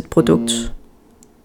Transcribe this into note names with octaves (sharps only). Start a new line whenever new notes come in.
A#2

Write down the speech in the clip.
et produkt.